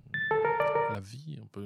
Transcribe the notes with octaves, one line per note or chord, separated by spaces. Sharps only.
A6
A4
A#4
D5
A#4